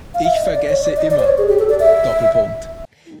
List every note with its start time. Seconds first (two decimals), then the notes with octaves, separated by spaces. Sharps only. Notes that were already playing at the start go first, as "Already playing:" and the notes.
0.14 F5
0.24 E5
0.35 D#5
0.45 D5
0.55 D5
0.69 C#5
0.83 D5
0.96 D#5
1.11 D5
1.19 C5
1.24 C#5
1.38 G#4
1.49 G4
1.59 A4
1.69 D5
1.80 E5